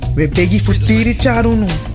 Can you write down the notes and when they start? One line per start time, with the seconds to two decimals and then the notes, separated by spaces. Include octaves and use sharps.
0.03 B2
0.32 G#2
1.22 A#2
1.36 G#2